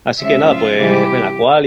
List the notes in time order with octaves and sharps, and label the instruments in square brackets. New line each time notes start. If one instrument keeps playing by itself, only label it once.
[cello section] C#3 F3 G#3 E5
F4
C3 E3 G3 G4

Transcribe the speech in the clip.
Así que nada, pues venga, ¿cuál?